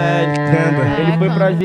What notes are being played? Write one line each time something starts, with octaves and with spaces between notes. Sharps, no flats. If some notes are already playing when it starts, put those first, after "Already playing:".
Already playing: D3
E3